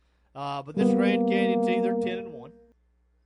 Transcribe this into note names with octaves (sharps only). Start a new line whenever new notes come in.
G3 A#3 B3